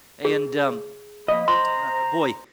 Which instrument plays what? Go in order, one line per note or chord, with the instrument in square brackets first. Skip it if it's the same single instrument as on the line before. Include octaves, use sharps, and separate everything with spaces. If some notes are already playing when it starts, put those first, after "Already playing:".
[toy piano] G#4
[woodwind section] F3 A#3 B5 [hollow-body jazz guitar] D#5
[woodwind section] C5 A#5 [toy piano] C6